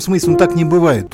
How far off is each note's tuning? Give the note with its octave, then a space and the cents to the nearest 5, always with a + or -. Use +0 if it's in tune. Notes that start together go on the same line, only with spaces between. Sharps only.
F4 -5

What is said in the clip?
смысле он так не бывает.